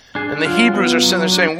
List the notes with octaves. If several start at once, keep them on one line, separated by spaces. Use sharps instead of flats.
D4 G#4
F#3 F4
B3
F#3
D4